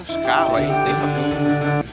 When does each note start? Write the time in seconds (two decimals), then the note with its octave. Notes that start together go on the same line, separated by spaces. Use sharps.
0.09 E4
0.25 G4
0.39 E4
0.54 D3
0.70 G4
0.86 D3
1.00 D3
1.15 D4
1.31 D3
1.45 D3
1.61 D3